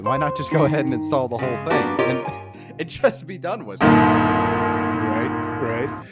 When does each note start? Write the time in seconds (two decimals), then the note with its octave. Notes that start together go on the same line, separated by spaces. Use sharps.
0.06 C5
0.52 D#3
1.39 C#3 G#3
1.70 A#3 B3 D4 F#4 G4 A#4
1.99 F4 G4 A#4 C#5 D#5
2.25 G#5
3.81 G1 C2 A#2 D#3